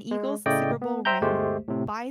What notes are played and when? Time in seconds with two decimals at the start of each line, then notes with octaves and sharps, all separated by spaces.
0.11 G#3
0.46 A2 C#3 A3 D5 D#5 G5
0.82 B3
1.05 C5 E5 G5 A#5 G6
1.22 G1 D2 G#3 A3 G4 C5
1.68 A2 C3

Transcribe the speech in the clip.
Eagles Super Bowl ring by